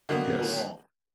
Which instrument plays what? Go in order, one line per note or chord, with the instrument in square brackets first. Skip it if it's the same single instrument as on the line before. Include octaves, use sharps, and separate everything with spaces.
[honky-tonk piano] D3 D#3 F#3 A#3 B3